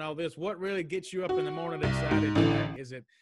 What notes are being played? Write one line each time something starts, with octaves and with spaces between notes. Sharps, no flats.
F#4
C2
G#2
A1 D3 E3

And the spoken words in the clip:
all this, what really gets you up in the morning excited today? Is it